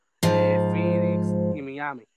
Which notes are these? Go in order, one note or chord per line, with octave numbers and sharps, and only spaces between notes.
G#2 F3